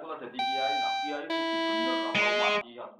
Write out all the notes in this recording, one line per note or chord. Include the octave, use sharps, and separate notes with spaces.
G5
E4
G#3